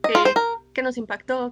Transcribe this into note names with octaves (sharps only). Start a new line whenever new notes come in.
D#5
F4
C5
A#4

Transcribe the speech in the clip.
¿Qué, nos impactó?